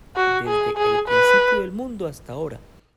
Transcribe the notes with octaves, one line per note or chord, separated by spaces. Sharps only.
F#4
G#4
G#4
B4